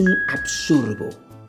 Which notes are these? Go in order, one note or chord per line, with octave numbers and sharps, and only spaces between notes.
G#6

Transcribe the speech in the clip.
un absorbo,